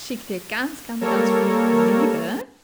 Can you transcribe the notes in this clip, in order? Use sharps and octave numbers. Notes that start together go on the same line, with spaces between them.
G3 A#3 A4 A#4 C#5